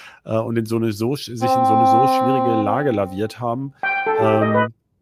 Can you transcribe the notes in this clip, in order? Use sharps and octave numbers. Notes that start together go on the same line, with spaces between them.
C4
G5
A4
G4
D#5
B4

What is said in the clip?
äh, und in so eine so, sich in so eine so schwierige Lage laviert haben, ähm,